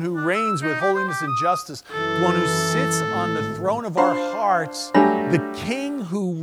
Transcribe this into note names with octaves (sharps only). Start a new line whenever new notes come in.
D4
E6
D#4
G4
C5
G4
D#6
F#2 E3 A4
G#1 A2
D4 F4 C5 F5
F#3 G3 A3 D4 C#5 B5 A#6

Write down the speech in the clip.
who reigns with holiness and justice, the one who sits on the throne of our hearts, the king who